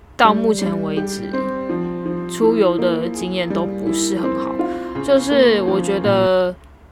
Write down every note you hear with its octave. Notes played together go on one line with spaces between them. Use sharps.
G3
G3
G4
C4
F3
F3
E4
A#3
G#4
G3
E4
C4
F4
C#3
A#3
F3
A#2